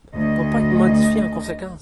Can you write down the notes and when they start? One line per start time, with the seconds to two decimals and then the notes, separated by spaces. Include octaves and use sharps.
0.15 D2 D#5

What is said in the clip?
va pas être modifié en conséquence.